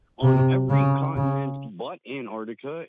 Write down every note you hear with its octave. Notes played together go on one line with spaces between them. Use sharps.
C3
C#3
C#3